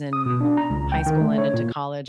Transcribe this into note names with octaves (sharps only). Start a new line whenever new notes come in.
D#6
B2
D4
A#5
C#2
G5
D#3
A3
C#5
A#2